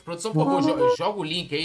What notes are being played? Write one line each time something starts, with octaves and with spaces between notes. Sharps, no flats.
D#3
C#4
D#4
B4